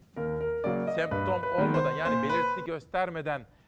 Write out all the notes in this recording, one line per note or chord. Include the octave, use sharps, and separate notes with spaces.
D#2 A#4
A#4
C#3 F#3 A#3 D5
D#5
G2 B4
B4
D#3 G#3 B3
C5
A#2 C5
B4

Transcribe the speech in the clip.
semptom olmadan yani belirti göstermeden